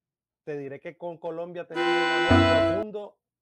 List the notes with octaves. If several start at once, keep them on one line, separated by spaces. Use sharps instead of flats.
C4 F4 B4 G5
F#2 B3 E4 E5